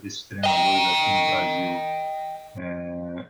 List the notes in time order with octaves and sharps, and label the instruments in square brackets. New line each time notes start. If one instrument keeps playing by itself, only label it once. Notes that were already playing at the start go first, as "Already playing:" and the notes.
[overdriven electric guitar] D#5 G5